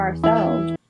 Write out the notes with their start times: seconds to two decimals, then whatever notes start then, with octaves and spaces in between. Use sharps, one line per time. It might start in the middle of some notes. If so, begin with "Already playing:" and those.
Already playing: E2
0.24 E3 E4